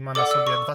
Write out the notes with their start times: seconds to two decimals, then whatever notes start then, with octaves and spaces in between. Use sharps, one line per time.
0.15 A4 D5 F#5 D6
0.31 E6
0.47 C#6